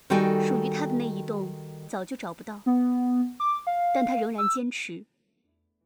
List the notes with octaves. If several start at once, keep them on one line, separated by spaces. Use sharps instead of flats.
D#3 G3 F#4 A4 G5 G#5
B3
D6
F5
E6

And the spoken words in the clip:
属于他的那一栋早就找不到。但他仍然坚持。